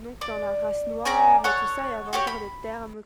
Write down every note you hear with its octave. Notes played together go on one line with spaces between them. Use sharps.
D5
C#4 G#4 D5 A#5
A4 C#5 F#5
F#4 G4 C#5
B5